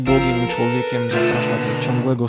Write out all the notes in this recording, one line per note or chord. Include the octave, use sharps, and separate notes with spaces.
G#1 F3 A#4 F5 E6
A4 B4
B2 D3 A3 F4 E5 G6
B2 A#3